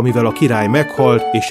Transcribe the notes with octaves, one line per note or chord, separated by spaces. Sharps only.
D4
F#4
D4
D5
A4
F#5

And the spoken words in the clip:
mivel a király meghalt, és